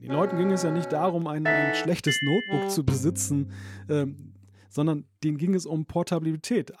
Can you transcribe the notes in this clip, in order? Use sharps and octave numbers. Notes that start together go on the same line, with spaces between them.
B2 C#4
E3 D#4 A4 E5 F#5 A6 B6
A6 C7 F#7
G3
G2 C4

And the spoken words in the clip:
Den Leuten ging es ja nicht darum, ein, ein schlechtes Notebook zu besitzen, ähm, sondern denen ging es um Portabilität.